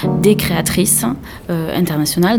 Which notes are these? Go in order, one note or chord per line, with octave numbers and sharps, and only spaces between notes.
D3 F#3 A3 A#3